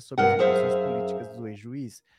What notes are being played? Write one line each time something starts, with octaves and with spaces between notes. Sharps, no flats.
G2 A#4 F#5
F#2 G#4 C5 E5 F5